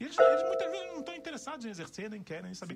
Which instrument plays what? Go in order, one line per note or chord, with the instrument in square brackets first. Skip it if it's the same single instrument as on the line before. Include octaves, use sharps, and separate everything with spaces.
[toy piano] A#4 C5 E5 F#5 E6